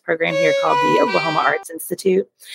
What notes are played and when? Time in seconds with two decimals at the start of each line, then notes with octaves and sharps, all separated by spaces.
0.29 C#5
0.69 B4
1.09 G4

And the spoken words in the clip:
program here called the Oklahoma Arts Institute,